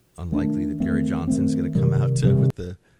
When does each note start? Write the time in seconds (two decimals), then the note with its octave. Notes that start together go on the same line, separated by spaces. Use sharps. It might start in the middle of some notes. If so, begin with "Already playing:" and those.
0.32 D#3 A3 D4
0.80 D#3 A3 C4
1.27 D#3 A3 C4
1.75 C3 D#3 G3
2.24 C3 D#3 G3